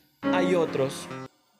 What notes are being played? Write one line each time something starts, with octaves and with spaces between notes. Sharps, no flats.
F#2 D#3 G#3 C4 C#4 D#4
G#1 G#2 F3
C3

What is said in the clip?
hay otros